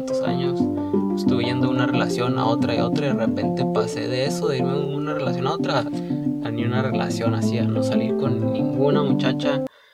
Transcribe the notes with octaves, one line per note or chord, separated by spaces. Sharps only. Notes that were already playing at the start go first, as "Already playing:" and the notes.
Already playing: C4
C5
F3
F4
G2
D4
G3
F4
G2
D4
C3
D4
F3
G4
C3
D4
G2
F3
D3
A3
G2
F3
F3
A4
D4
C5
F3
A4
F3
G4
D4
C5
F3
G4
D3
D4
F3
D3
D3
D4
A2
A3
F3
A2
A2
A3
A2
C4
A3
G4
A2
C4
D3
C4
G3
D3
D3
C4